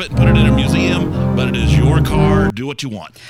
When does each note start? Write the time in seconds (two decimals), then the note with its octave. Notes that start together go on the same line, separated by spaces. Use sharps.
0.13 C2 A#2 G#3 C4
0.62 F1 F2 D#3 G#3
1.11 F2 C3 G3
1.60 D2 C3 D#3
2.09 G1 G2 D#3 G3